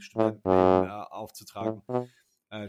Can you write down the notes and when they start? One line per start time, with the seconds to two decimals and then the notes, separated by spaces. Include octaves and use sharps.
0.17 A2
0.46 F#2
1.61 A2
1.89 B2